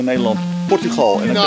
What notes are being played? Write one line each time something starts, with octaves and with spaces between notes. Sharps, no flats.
G3
F3
E4
A#3
A#5
G#3
F#3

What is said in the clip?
Nederland, Portugal. En dan Finale.